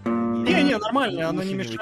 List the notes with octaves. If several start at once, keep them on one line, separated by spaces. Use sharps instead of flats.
A#2
F#3 B3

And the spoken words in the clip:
не, не, не нормально, оно не мешает.